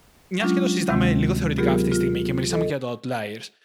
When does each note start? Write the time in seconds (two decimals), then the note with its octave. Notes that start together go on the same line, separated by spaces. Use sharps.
0.40 F#3 G#3 C#4 D4 F4
0.88 D2 C3 D#3 G#3 C4
1.58 F#3 B3 F4 G4 G#4 A#4
1.92 F4
2.50 A4 D#5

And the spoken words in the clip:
μιας και το συζητάμε λίγο θεωρητικά αυτή τη στιγμή και μιλήσαμε και για το outliers,